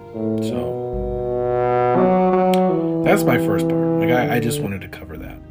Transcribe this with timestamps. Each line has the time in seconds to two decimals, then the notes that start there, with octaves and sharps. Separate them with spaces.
0.14 A2
0.50 B2
1.96 F#3
2.33 F#3
2.69 E3
4.16 D3